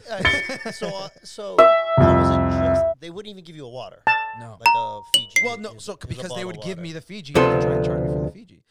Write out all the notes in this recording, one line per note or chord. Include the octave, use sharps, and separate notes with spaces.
A6 C#7 G7
E5
C2 F2
A5
A#5
F#7
C7
D2 C3 F3 B3 A4 C6